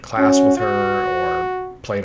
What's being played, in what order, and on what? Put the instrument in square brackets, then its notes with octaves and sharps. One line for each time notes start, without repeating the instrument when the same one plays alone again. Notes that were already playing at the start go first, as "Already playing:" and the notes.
[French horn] C#4 [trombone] F#4
[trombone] F#4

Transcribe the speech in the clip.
class with her, or played